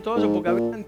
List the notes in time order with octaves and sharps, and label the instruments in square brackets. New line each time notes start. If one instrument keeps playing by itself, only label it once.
[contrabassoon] G#2
A#2